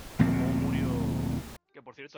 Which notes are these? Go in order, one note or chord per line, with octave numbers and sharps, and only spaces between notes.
D2 A#2 F3 C4